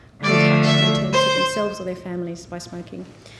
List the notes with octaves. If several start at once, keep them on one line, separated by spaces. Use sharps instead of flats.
D3 F3 A3 D5
E5
C5